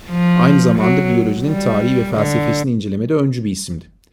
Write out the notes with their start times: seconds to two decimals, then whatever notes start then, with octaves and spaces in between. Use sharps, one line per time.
0.10 F3
0.78 F#3
1.46 G3
2.15 D3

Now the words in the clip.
Aynı zamanda biyolojinin tarihi ve felsefesini incelemede öncü bir isimdi.